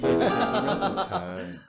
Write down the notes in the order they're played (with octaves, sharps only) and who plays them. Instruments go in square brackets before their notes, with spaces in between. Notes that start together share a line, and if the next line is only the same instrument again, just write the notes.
[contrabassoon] E2
[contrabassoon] F#1 [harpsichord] G4 G#4 F5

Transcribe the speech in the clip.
对对对，古城。